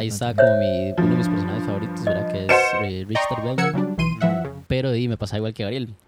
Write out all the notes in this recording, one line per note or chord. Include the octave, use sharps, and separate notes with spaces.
C5 C#5 E5
G2 F3
D#5
B4 C5 D#5 F#5 C#7 E7
D5 D#5 G5 A#5 C6 C#6
F3 A#4 F#5 E6 G#6 C#7
C#3 F#3 G3 D4
B1 E3 C6 D#7
E3 F3 E5 F#5
C#3